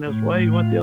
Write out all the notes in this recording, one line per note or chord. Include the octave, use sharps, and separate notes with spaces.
A2
A2
F4